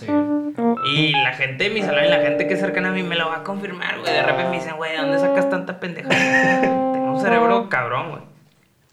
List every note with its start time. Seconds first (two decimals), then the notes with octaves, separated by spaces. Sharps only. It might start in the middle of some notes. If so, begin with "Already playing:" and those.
0.08 D4
0.58 A#3
0.77 E6
0.96 D#3
1.14 G#5
1.79 D3 D#3
4.06 C3 F4 E5
4.99 C#4
6.04 C4
7.26 A#3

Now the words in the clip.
Sí. A huevo. Y la gente de mi salón y la gente que es cercana a mí me lo va a confirmar, güey. De repente me dicen, güey, ¿de dónde sacas tanta pendejada? Tengo un cerebro cabrón, güey.